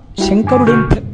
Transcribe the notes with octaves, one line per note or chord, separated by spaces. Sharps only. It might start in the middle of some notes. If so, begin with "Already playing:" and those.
G3 G#3 E4 F#4 G4
G2 D3 D#3 G#5 D6
B2 D3 F#4 C#6 F6 G6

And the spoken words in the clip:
శంకరుడేం